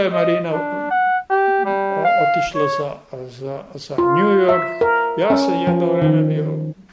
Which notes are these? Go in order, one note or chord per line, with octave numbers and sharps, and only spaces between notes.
D#5
D4
F#5
G4
G3
F5
C#5
F4
E5
A#4
C#4
F3
D#3